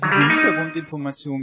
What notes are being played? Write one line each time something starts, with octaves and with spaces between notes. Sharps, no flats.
F#3
G3
A#3
D#4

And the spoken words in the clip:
diese Hintergrundinformation